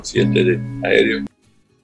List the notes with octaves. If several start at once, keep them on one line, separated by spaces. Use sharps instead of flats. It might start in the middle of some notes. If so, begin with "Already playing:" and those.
B2 G#3 C#4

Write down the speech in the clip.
accidente de aéreo.